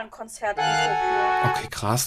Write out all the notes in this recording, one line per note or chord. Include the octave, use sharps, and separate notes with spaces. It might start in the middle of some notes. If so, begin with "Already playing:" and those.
D#3 A4 F5 F#5 G#5 F#6
F#4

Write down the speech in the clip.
ein Konzert in Tokio. Okay, krass,